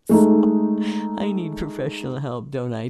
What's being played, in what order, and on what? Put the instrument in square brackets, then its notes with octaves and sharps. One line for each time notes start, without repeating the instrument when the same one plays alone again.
[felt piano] G#3 A3 D#4